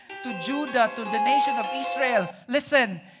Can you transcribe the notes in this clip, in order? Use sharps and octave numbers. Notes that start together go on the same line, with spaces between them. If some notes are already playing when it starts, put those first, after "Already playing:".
G4
C5
G4
C#4
C5
G#4
C#4
C5
F4
C5
G5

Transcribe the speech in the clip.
to Judah, to the nation of Israel, listen,